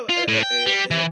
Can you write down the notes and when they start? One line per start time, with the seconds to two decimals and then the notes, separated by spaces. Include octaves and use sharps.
0.10 F4
0.28 A2
0.43 G5
0.66 G3
0.91 E3